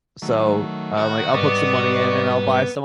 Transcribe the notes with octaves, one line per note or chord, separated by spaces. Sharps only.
D#3 F#3 A3
D#3 F#4
G#2 G3 B3 D5 D#5 C#6